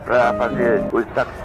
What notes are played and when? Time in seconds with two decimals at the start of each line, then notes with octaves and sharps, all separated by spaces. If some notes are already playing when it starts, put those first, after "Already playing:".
0.21 G#2 D#5
0.50 F3 G#3 C4
0.59 D5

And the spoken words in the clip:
para fazer o